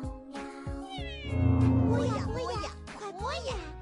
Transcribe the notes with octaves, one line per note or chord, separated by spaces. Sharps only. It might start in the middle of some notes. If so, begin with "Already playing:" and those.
A1 F2 A#2 D3